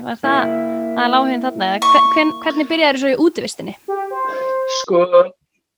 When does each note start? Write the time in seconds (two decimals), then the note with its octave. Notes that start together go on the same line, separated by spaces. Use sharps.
0.23 A#3 E4
1.82 C#6
3.88 G4
4.11 C5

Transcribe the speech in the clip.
Var það að láhugin þarna? Hvern, hvernig byrjaði það svo í útivistinni? Sko,